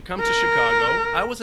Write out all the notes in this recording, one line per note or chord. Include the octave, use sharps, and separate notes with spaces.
A#4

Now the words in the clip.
come to Chicago. I was